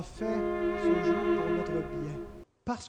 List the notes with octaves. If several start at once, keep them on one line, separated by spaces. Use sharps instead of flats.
G#3 F4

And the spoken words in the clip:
fait ce jour pour notre bien, parce